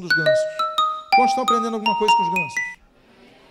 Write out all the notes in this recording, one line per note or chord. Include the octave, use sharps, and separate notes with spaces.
F#6
D#5
E6
D#6
G5
D#6
A#5
A#5
D#7
B6